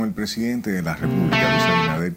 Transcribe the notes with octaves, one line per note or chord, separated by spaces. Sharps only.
F#2 C3 A#3
A3